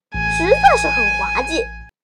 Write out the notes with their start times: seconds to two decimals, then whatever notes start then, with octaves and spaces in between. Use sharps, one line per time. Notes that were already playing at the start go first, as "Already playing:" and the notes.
0.14 A1 G#5